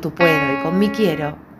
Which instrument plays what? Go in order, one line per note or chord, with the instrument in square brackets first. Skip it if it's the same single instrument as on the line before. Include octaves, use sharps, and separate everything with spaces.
[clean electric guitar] C#4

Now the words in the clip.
tu puedo y con mi quiero,